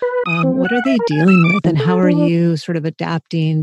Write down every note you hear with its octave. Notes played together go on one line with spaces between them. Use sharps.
B4
D#6
C4
F#5
E5
A#4
G#5
E6
D6
E3
A4
D4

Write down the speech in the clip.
Um, what are they dealing with and how are you sort of adapting?